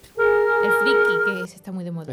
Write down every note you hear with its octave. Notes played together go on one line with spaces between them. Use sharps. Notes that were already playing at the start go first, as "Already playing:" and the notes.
G#4 A#4 F6